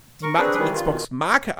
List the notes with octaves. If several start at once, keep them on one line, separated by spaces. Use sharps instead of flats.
A#4 C#6
C4 D4 G#4 B4
D#3 E3 G3
F4
B2 D#3